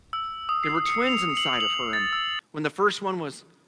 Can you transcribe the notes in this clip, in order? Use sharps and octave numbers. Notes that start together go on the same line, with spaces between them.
E6
D#6
C7
C#7
F7
F#7
F#7
A6
E6